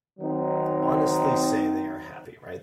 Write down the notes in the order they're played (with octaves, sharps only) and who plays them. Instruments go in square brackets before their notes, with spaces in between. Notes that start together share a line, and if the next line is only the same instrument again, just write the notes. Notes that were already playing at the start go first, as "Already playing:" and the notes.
[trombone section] D#3 F#3 C4 D#4